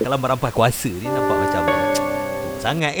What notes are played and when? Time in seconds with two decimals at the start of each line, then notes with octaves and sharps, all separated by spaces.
1.06 G#2 D4 G4
1.68 G2 C3 C#5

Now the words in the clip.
yeah. kalau merampas kuasa ni nampak macam tu sangat